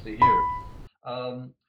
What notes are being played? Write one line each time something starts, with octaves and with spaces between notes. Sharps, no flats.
B5